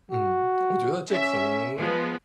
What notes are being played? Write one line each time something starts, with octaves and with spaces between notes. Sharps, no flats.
F#4
C#4 E5
F3 G#3 B3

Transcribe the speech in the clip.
嗯，我觉得这可能。